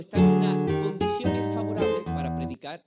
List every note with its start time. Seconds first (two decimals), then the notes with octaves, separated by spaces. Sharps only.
0.15 D3 F#3 G#4 A4
0.67 D#3 G4
1.01 G#4
1.24 G#2 G3 D#4
1.78 G#3 A4 C5
2.06 E2